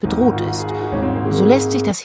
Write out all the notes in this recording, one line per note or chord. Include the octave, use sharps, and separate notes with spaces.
G#1 G#2 D#3 D#4
F#4
F4
G#4
F#4
D#4
G#1 G#2 D#3 C#4
C4
A#3
G#3